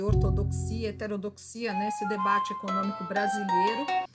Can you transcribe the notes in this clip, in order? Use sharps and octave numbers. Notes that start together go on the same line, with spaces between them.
A#1 F2 C3 F#4
G#5
F6
C6
E5
A4
G5
A#5
C#5
F#4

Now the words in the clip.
ortodoxia, heterodoxia nesse debate econômico brasileiro